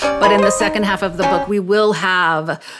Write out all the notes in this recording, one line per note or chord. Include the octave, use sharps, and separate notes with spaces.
G3 C#4 D5
E3 G#3 B5
C5 D#5
D#4
F#3 G3 C#4 G4